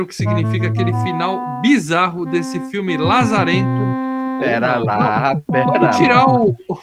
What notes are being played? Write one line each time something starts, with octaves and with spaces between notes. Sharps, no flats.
G#2
A2 G#3
A3
A3
A#3
B3
C4
C4
G2
A2
A#2
B2
A#2
C#3
C#3
D3
D#3 B3
C#3
C#3
D3
C3
C3
B2
A#2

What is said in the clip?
o que significa aquele final bizarro desse filme lazarento. Pera não. lá, pera Pode tirar lá. o.